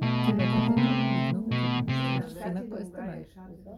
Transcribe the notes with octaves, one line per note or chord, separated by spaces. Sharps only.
B2 A3
G#3
B2
A3
A#3
C3 B3
B2
C3